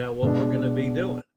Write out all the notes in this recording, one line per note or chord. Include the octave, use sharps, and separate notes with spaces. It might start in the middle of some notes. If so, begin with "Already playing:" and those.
B2 G#3 D4